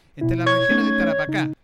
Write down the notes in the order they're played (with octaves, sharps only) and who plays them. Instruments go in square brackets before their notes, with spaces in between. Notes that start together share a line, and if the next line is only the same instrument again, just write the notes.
[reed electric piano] B2 E4
[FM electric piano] C#5 G#6
[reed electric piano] A3 C#4 D#4
C#3 D#4